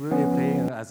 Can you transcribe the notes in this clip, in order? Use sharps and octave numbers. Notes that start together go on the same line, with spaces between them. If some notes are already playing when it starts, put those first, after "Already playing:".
F3 B3 C#4
F3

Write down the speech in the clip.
really playing as